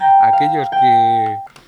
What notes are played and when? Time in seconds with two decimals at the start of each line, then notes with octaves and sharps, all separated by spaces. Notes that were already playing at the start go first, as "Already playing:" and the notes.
Already playing: G5 A#5
0.33 F5
0.72 G5